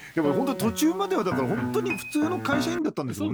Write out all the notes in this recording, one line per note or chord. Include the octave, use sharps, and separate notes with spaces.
F#3
B1
B2
D#7
A2
B1